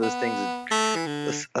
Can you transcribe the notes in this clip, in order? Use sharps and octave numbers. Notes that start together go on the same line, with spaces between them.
B3
A3
E3
D3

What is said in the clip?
those things. A, a